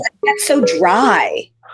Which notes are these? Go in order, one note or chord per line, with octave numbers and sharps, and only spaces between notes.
G#4
B4 D5
G#4